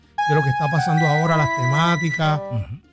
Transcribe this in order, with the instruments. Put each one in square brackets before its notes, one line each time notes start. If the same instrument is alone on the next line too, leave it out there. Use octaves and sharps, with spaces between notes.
[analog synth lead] G#5
[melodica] F#5 G5
[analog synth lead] B6
[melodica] E4
G3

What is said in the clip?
de lo que está pasando ahora, las temáticas,